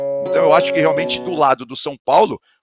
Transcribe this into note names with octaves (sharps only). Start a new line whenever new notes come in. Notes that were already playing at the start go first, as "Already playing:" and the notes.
Already playing: C#3
F#3 B5
C#4
B2 A5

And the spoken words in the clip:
Então, eu acho que realmente do lado do São Paulo,